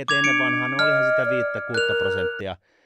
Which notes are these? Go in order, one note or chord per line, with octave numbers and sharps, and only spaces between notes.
D6 G#6 F7
D4 C#7 D7
D#5 F6
D5
A#4 F#6 F7